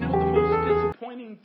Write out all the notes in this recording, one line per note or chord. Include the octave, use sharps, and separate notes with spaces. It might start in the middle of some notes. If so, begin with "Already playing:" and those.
Already playing: E2 C#3 F#3
G4
G#4
A4
G#4